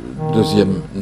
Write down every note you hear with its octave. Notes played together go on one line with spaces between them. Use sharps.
D#3